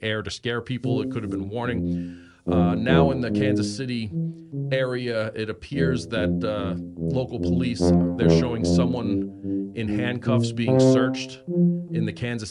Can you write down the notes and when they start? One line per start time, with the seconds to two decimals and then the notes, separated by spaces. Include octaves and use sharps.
0.83 C3
1.24 G2
1.65 F2
2.47 F2
2.88 E2
3.29 G#2
4.11 E3
4.52 C#3
5.75 E2
6.16 F2
6.57 F2
6.97 E2
7.39 F2
7.80 F2
8.21 E2
8.62 F2
9.03 G2
9.43 G2
9.85 G#2
10.25 A#2
10.67 C3
11.48 F3
11.89 E3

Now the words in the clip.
air to scare people. It could have been warning. Uh, now in the Kansas City area, it appears that uh, local police they're showing someone in handcuffs being searched in the Kansas